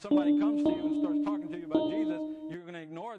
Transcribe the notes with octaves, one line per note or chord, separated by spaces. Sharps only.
D4
D#4
D#4